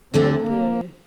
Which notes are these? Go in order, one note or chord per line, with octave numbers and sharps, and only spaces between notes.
D2 D3 A3 C4 D4
A#3